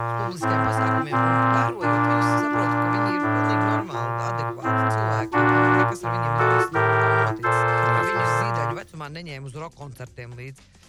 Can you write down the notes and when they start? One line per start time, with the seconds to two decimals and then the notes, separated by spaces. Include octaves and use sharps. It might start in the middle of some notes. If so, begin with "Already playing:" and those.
Already playing: A#2
0.41 A2 C4
0.76 C4
1.12 A#2 C4
1.82 A#2 D4
2.52 A#2
3.22 A2
3.93 A#2
4.63 A2 C4
5.33 A#2 D4 F#4
6.03 A#2
6.39 F#4 A4
6.74 A2 G4 A#4
7.44 A#2 A4 C5
8.14 A#2